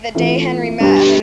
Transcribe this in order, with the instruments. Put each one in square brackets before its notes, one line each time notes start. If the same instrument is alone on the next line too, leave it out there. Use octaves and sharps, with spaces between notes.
[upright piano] E3 A3 C4 F4
B2 G3 B3 D4 G4